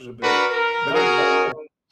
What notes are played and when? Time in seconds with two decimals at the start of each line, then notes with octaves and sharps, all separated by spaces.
0.22 D4 F#4 A#4 B4
0.53 A#4
0.94 F#4 G#4 A#4